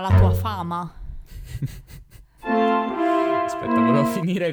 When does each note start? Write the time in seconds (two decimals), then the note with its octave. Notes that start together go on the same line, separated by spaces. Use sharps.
0.10 F#2 A2
2.43 A3 C4 F4 A5
2.88 E4 F4 G4
3.62 A#3 E4 C5